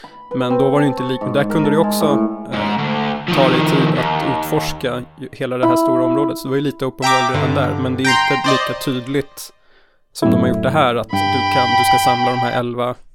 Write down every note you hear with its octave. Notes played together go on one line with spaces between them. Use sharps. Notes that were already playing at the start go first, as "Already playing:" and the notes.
B5
B4
C4
A5
C#6
G#2
A#4
A5
G#3
A2
G#2
D2
D#3 F3
D#2
E4
E5 G5 A#5 D6
G2 D3
G5 A#5 C6
C5 D5 D#5
F#2 A2 E4
G2 G5 B5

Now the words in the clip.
men då var det inte lik, där kunde du också ta dig tid att utforska hela det här stora området. Så det var ju lite open world redan där, men det är inte lika tydligt som de har gjort det här att du, kan, du ska samla de här elva